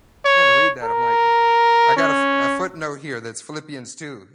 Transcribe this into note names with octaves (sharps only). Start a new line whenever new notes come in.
C#5
A#4
C#4